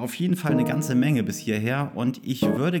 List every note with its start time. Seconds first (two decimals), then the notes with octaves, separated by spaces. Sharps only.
0.49 D#3 A#3 D#4 A4
2.42 E3 G#3 A3 D4 E4 C#5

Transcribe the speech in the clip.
auf jeden Fall eine ganze Menge bis hierher und ich würde